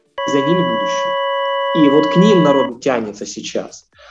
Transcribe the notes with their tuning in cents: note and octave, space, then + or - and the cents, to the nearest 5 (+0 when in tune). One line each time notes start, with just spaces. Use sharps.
C#5 -5 B5 +0